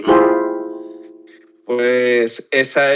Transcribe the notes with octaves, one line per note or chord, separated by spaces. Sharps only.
E4 F4 G4 G#4 C5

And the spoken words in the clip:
no. Pues esa